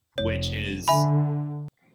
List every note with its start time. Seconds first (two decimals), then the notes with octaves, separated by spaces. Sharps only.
0.18 F1 C#5
0.88 D3 E5 G#5 B5